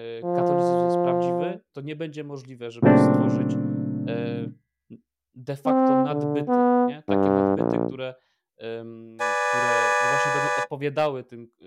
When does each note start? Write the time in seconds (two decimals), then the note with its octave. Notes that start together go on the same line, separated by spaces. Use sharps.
0.24 F3
2.82 A#2 C#3 F#3 A3 C4 D4
5.66 C4
6.10 D3
6.48 B3
7.09 G2
7.58 A#1
9.20 B4 D5 G#5